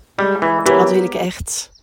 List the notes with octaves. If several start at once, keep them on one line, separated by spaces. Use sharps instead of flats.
G3 G#3
E3
E3 B3 G4 A#4 C#5